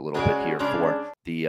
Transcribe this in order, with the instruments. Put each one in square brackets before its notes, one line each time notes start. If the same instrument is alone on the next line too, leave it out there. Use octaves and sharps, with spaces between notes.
[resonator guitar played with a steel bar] C#3 G#3 C#4 G#4 D5 [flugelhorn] F#4
[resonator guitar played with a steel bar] C#3 G#3 C#4 G#4 D5 [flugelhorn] D4